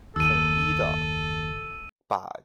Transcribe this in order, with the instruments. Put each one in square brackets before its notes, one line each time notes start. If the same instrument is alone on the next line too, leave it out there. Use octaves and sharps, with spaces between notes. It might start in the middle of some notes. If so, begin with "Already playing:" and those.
[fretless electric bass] F#1 D#2 [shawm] A4 [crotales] E6 D#7